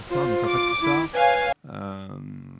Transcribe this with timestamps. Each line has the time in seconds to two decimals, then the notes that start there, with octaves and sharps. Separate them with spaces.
0.10 F4 C5
0.48 D6
0.81 E4
1.14 B4 C#5 F5 G#5